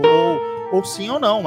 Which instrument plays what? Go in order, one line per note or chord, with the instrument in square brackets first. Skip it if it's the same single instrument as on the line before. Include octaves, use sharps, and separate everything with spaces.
[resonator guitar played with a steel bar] A#4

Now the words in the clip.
Ou ou sim ou não.